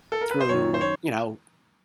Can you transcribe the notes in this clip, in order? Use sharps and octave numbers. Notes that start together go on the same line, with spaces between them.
A4
A#4
B4
C5
F#2 D#3 C#5
C5
C#5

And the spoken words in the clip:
through you know